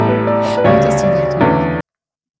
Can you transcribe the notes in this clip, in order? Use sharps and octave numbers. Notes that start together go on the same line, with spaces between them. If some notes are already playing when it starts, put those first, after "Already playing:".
Already playing: A1 A2 G3 A4
B4
D5
D5
B4
D2 C#3 G3 D4 C#5
D5
E2 D3 A3 C#4